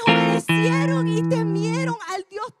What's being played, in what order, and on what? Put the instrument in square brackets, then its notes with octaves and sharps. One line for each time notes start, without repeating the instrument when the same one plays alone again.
[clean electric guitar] E3 A3 C4 F4 A#4
E3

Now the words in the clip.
obedecieron y temieron al Dios